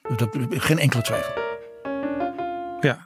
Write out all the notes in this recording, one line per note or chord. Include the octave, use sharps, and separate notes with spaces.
A4
E5
C#5
D5
A#4
C#4
D4
F4
F4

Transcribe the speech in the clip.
Geen enkele twijfel. Ja.